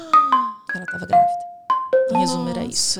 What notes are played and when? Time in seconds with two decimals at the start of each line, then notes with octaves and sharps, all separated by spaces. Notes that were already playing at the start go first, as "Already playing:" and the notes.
0.13 D#6
0.32 C6
0.69 G#6
0.88 F#6
1.13 F5
1.70 C6
1.93 C5
2.15 A5